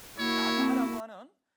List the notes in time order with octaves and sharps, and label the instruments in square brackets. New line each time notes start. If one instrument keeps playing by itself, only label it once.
[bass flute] A#3 [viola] E4 F#4 [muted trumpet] C#5
[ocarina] C4